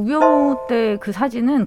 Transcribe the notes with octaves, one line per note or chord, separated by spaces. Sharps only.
A#4 C5 D#5 E5 A5 C6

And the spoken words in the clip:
우병우 때그 사진은